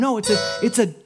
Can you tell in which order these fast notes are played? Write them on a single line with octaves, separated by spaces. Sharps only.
A#5 B4 C#5 F#5 E5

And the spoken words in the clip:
No, it's a, it's a